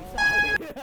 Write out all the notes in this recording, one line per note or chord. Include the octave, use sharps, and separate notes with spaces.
G#5